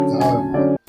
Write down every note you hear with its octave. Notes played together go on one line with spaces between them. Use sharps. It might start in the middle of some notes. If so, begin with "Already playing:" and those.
Already playing: D3 F#3 C#4 A5
G#5
D3 F#3 C#4 D5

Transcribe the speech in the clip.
tal, é uma,